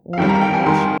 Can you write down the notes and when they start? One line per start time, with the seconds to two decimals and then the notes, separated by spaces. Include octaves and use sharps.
0.13 F5
0.17 F2 D#3 G3 G5
0.29 A#5
0.41 G5
0.54 G#5
0.66 F2 D#3 G3 C6